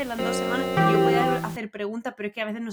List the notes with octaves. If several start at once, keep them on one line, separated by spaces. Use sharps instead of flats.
F#2 C4
E3 G4